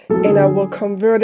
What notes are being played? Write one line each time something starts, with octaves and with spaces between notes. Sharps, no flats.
F#3 A3 A4
D3 G#4
F#3